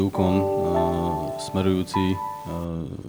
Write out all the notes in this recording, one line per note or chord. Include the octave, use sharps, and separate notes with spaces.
D3 G4
E5 A5
A5 B5